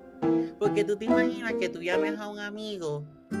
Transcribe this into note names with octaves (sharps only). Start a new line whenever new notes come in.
E3 A#3 E4
E3
B3 E4 B4 E5
A#3
D#4 A#4